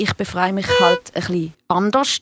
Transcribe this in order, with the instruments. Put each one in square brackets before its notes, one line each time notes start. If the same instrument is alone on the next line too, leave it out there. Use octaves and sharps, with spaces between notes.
[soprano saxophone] B4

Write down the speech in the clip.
Ich befreie mich halt ein bisschen anders.